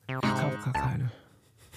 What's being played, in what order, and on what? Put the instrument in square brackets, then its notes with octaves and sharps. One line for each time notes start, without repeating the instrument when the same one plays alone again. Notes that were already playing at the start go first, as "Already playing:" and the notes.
[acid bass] C3
[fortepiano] G#2 [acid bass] C3
[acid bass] C#2 [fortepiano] A5